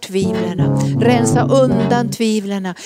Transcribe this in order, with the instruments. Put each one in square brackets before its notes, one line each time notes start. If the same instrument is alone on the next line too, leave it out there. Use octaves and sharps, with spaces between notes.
[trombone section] A2 [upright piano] F#3
[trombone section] G#2 [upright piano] C#3
[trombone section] A2 [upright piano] B3
[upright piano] C#3
[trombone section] F#2 [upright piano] G3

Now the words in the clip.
tvivlen. Rensa undan tvivlen.